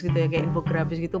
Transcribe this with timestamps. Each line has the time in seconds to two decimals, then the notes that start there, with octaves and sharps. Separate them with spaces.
0.08 C#3 E3
0.37 D3 F#3
0.66 D3 F#3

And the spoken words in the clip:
gitu ya kayak infografis gitu